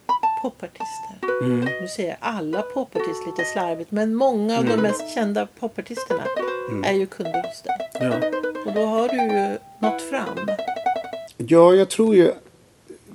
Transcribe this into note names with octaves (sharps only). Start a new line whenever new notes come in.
B5
A5
A5
F#4
B4
C5
D#5
B4
F#4 A4
D#5
D#4 A4 C5
B4
C5
E5
C5
B4
C5
D#5
F#4 B4
C5
E5
F#5
E5
F#5
E5
E5
D#5
D#4 F#4 B4 E5
D#5
C5
B4
C5
E5
D#5
E5
E5
G5
G5
E4 B4 F#5
B4
C5
D#5
E5
F#5
E5
F#5
E5
F#5
E5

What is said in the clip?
popartister. Mm. Nu säger jag alla popartister lite slarvigt men många av de mest kända popartisterna är ju kunder hos dig. Ja. Och då har du ju nått fram. ja, jag tror ju...